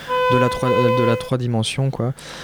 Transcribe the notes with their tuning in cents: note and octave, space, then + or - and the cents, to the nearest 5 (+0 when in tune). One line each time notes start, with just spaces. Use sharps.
B4 +35
B4 +45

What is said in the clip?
de, la 3, de la 3 dimensions, quoi.